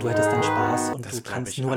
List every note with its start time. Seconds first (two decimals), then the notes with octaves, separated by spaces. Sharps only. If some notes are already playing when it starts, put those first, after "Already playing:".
Already playing: G#2
0.08 D#4
0.14 G#2
0.25 G#4
0.37 D#3
0.42 B4
0.59 B3 F#4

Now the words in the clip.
Du hättest deinen Spaß und Das du kannst nur auch.